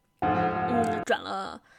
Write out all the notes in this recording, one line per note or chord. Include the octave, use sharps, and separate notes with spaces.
G#2 F3 A3 F#5
F#5
F5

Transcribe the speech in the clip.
嗯，转了